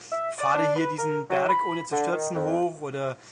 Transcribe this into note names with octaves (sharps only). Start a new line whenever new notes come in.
E5
D5
D4
B4
A#4
F#3
B5
D3
D#3
F2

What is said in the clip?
fahre hier diesen Berg ohne zu stürzen hoch oder